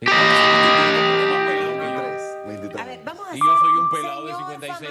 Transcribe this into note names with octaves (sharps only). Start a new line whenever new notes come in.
G4 D#5
D6